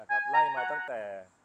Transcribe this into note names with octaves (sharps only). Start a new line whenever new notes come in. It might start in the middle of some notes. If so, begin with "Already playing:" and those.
G#5
A#5
F#5